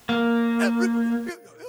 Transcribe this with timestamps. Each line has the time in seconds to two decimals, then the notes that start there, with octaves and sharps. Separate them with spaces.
0.09 A#3